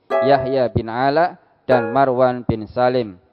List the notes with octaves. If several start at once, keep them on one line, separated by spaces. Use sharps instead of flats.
G4 C#5 E5 G#5
A#4 C#5 G#5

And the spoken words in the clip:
Yahya bin Ala, dan Marwan bin Salim.